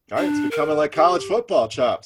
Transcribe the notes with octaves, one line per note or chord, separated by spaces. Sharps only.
D4
A#4
G4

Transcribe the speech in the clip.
All right, it's becoming like college football, Chop.